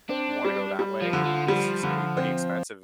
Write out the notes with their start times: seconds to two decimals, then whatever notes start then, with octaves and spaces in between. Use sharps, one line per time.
0.09 C4 D4
0.45 G3
0.79 G3
1.02 F3
1.13 D3
1.25 F3
1.48 F3 G3
1.83 D3
2.17 C4